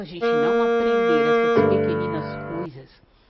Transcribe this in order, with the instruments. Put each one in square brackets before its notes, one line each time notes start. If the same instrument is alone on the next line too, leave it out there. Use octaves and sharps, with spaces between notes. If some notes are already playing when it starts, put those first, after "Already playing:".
[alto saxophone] A#3
[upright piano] G2 D3 A3